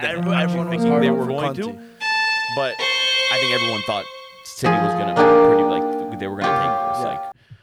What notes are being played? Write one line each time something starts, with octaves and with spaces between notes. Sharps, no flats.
F3
A#3
A5
C5 C#6
F3 G#4
A#3 D4 D#4 G4 G#4 D5
F4 G4 C#5